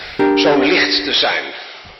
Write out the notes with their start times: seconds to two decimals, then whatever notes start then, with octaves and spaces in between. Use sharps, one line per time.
0.19 D4 G4 A#4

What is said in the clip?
zo'n licht te zijn.